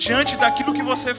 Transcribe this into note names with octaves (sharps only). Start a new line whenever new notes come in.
D5
G5
G#5
D4
A5
A5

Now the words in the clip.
diante daquilo que você